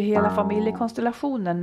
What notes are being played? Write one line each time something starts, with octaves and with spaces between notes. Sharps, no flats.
F#2